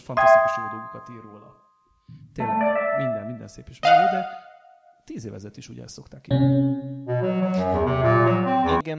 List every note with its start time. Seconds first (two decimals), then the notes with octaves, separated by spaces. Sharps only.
0.17 E5 G5 C6 D#6 G#6
2.40 A3
2.61 D5
2.75 E5
3.83 D#5 F5 F#5
6.31 C3 C#4
7.08 B2
7.22 F#3
7.42 F#3
7.58 F#2
7.74 E2
7.86 C3
8.03 A#2
8.26 F#3
8.46 C4
8.64 E2